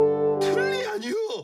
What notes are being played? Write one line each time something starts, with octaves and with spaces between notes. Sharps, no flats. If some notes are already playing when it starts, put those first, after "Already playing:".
Already playing: G2 D3 A4
G4